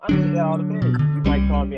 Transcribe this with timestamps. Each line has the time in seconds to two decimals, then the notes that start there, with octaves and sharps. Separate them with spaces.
0.09 D3 F#3 D4
0.82 B2
0.99 D3
1.24 C2 G3 C#4